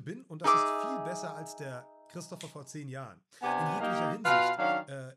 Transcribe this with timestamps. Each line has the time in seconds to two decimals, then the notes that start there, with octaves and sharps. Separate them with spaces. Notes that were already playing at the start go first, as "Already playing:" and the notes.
0.44 D#4 G#4 E5 D6
3.43 C3 B3 D4 G4 G#5
3.81 A#3 D#4 G4
4.24 B2 F4 B4 F5
4.58 D#3 F#3 C#4 D4 F5